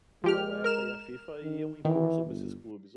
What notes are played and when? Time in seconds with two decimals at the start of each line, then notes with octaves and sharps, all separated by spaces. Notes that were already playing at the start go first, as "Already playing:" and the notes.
0.24 F3 G#3 G4 F6
0.64 A#4 F6 E7
1.43 D#3
1.85 D#3 E3
2.26 G1